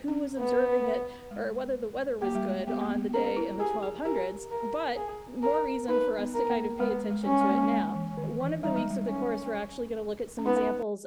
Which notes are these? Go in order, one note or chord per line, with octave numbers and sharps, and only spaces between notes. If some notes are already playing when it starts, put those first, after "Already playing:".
C#4
B3
G#3
A#3 G4
G3
G#3
B3 G4
A#3
B3
C#4 A#4
E4
G4 G#4
G#4
G4 A#4
A#4
G#4
A#4
D#4 B4
B3
A#4
A#3
G#3 B3
G#3
C#4
G#3
A#3
G#3
G#3
E3
D#3
E3
G3 D#4
G#3
G3
C#4
C#4
B3 D#4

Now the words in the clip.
who was observing it or whether the weather was good on the day in the 1200s, but more reason for us to kind of pay attention to it now. One of the weeks of the course, we're actually going to look at some examples